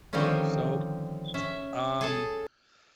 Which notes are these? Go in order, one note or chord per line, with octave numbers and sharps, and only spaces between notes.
D3 D#3 F3 G3 C4 C#4
C#4 E5
G#4 A4 A5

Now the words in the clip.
So, um,